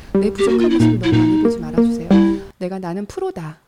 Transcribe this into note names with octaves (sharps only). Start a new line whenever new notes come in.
G3
G4
A#3 F#4
F4
E4
A#2 D#4
E4
A#2 D#4
A#3
A#3
G3 E4